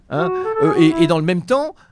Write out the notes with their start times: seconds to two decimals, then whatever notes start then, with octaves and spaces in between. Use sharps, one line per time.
0.15 F#4
0.44 A4
0.54 A4
0.64 G#4
0.74 F#4
0.89 E4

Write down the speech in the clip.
Hein. Et, dans le même temps,